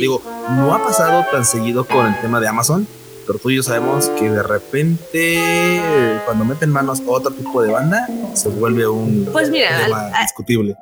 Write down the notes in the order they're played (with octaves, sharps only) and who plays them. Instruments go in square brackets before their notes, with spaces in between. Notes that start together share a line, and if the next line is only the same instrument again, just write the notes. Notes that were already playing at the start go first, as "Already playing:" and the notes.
[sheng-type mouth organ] A#3
F4
C#4
A4
E5
G5
C#5
[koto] B2 G#4 G#5
[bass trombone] D3 [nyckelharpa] F4
[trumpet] G#4
G#3
[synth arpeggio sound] A5
E5
A#3
G3
A#2
F#4
C3
G#4
C5
C3
C#7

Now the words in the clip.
Digo, no ha pasado tan seguido con el tema de Amazon, pero tú y yo sabemos que de repente, cuando meten manos a otro tipo de banda, se vuelve un Pues mira, al- tema a- discutible.